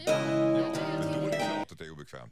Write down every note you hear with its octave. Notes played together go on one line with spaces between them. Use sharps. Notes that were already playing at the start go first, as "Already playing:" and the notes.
C#3 E3 G#3 C#4 E4 D#5
D#2 D#3 G3
E5
D#3 G#3 D#4 G5